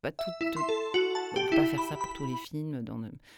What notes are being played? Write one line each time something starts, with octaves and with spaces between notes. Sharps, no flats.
E5
E4
C6
A4
F#4
A5
G4
E4
B5
B5